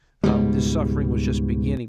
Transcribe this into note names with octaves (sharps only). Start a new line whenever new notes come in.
C#2 G#2 B2 G3